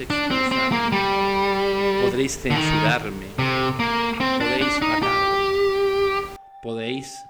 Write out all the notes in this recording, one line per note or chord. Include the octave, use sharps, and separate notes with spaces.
D4
C4
C4
A#3
G3
D3
D#3
C3
A#3
C4
D4
D4
D#4
G4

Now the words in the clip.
expulsarme, podréis censurarme, podéis atarme, podéis